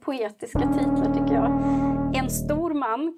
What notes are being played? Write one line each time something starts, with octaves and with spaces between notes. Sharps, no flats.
D#1 C#4 D4